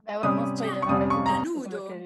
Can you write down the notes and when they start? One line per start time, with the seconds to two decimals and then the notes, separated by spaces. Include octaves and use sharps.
0.23 C3 G3 C#4 D#6
0.82 C#6
0.89 F2 C3 G3 C#4 D#6
1.10 C#6
1.26 A#5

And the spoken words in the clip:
Beh, ora non cioè, spoilerare cioè, tutto. Da tutto nudo, che...